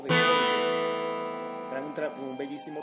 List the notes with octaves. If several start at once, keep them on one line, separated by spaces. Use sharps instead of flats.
E3 A3 B3